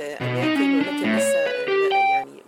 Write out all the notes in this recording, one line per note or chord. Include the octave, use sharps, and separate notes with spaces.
B2
D#4
C#4
D4
A2
C#5
B4
G4
G5